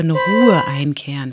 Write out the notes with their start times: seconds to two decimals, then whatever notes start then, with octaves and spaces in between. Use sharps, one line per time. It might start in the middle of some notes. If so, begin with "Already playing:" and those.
0.15 C5 B5